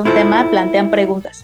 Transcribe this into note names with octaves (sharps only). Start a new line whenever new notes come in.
E4 F4 A4 C5